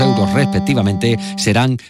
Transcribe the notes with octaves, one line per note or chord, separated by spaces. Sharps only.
G3